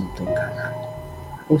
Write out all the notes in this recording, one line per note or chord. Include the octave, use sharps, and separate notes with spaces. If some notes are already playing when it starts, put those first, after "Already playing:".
G#1 C#2 F#2
A#2 D3 E3 G4 D#5
E1 C#3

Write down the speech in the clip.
não estou enganado. Ou